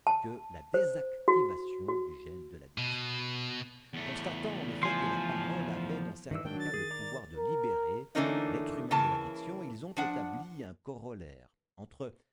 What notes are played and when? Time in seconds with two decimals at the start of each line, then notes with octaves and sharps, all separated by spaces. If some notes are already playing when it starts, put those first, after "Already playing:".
0.07 A5
0.74 C5
1.28 F#4
1.89 F#4
2.78 B2
3.93 E2 A3
4.83 F3 G#5 C6
6.31 G2 D#3 E3 E6
6.45 D#3 F#3 D4 G5
6.59 A6
6.74 G#4
6.91 D5 A#5 D6
7.37 A#4
8.15 D3 E3 A3 A#3 C#4 D#4
8.91 C#3 E3 A#3 A5
9.97 F3 D4 F#5